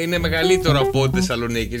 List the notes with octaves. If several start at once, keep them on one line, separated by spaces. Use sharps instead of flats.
F2
F#4
C#3
G4
C3
F#3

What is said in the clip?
είναι μεγαλύτερο από Θεσσαλονίκης.